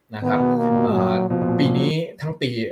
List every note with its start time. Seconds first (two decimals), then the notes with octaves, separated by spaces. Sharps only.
0.22 D#3 B3
0.40 B2
0.58 A#3
0.70 A#2
0.76 B2
0.94 A#2 F#3
1.30 B2 F3
1.41 B2
1.48 A#2
1.66 A#2
1.75 F#3